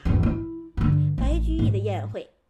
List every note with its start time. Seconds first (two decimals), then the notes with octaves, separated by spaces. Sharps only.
0.05 G#1 E2
0.23 E4
0.77 G2 D3
1.18 A1
1.59 G#2